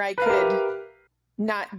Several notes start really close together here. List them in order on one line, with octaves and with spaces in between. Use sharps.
B4 F5 A#4 G4 E5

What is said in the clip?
i could not